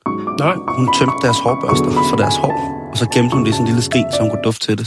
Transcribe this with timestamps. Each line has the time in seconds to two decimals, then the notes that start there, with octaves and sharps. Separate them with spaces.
0.06 G#2 F#3 C#6
0.27 D6
0.47 C#6
0.68 C#6
0.88 B5
1.08 C#6
1.28 B5
1.49 C#6
1.69 E2 D3 F#3 C#6
1.96 B5
2.23 G#5
2.50 A5
3.11 A5
3.32 F#2 C#3 F#3 C#6
3.52 A5
3.92 E5
4.13 D5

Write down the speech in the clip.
Nej, Hun tømte deres hårbørster for deres hår, og så gemte hun det i sådan en lille skrin, så hun kunne dufte til det.